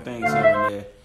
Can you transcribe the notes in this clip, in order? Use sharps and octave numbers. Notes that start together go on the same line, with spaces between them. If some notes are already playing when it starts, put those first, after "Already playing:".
D2 D3 A3 F5
F5
E5
C5